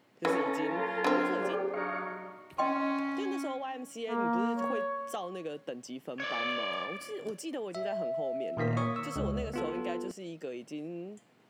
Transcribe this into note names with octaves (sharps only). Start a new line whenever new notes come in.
E3 C#4 A4 A5 A#5
F#3 A#3 F4
D3 C4
G4 G#4 D5
F#3 D4 D#4 F5 C#6
C#4 D#5 G5 C6
A#3
C#5
C#5 D5
E5
A#2 D#3 A#3 B6
C#5 C#6 D#6
E6
C#2
B3 F4 A4